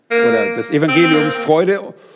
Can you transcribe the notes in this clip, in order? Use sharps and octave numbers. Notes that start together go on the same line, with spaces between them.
A#3
C4
C4
A#3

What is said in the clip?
oder des Evangeliums Freude